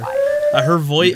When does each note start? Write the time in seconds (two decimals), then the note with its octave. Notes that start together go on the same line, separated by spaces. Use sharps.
0.06 C5
0.15 C#5
0.27 D5
0.40 D5
0.52 D#5